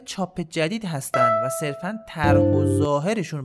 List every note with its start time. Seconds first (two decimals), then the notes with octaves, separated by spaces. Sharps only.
1.14 E5
2.23 G2 F3 D4 E4 C5
2.53 G4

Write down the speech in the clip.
چاپ جدید هستن و صرفا طرح و ظاهرشون